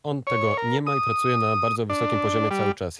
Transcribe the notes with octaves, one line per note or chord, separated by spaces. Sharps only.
C#5
A#4
D#6
D4
G3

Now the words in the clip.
On tego nie ma i pracuje na bardzo wysokim poziomie cały czas.